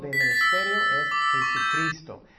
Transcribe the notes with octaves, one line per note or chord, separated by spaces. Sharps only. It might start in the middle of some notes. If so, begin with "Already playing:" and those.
B6
A6
B6
E6
D6
E6
D6
C#6
G6
A6